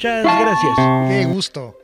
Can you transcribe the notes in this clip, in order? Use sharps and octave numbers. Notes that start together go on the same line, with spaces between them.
E4 F5 A5 C#6
A5
C3